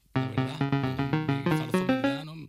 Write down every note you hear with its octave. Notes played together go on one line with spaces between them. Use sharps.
C3
C3
C#3
C#3
C3
C#3
D#3
C#3
F3
D#3
F#3
C4
C#4